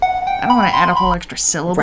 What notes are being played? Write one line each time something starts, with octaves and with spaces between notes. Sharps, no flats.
F#5
G5
B5
B5
C6
B5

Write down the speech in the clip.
I don't want to add a whole extra syllable.